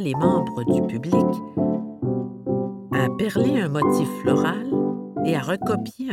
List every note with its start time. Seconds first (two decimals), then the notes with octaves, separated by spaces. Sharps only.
0.14 A5
0.22 D3 F#3 A3 C4 A#5
0.66 D3 F#3 A3 C4
1.12 D3 F#3 A3 C4 B5
1.57 D3 F#3 A3 C4
2.02 B2 G3 C4
2.46 B2 G3 C4
2.91 B2 G3 C4 C#6
3.37 B2 G3 C4
3.81 D3 G3 B3 C6
4.26 D3 G3 B3
4.71 D3 G3 B3
5.16 D3 G3 B3 F5
5.61 A2 F#3 B3 F#5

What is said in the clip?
les membres du public à perler un motif floral et à recopier